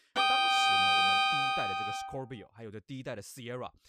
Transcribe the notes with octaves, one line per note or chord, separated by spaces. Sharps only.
G5 D#6